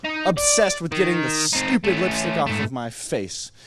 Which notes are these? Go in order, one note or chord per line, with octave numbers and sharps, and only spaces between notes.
D#4
D5
D#3
C4 D#4
A3 C#4
G#2 A3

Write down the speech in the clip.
obsessed with getting the stupid lipstick off of my face.